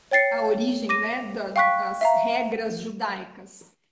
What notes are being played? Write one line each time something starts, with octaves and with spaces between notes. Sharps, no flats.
C#5 G5 A6 C7 C#7
D6 A#6 D#7
F5 G5 C#6 F#6 B6
E5 F5 A#5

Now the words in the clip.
a origem né, das regras judaicas.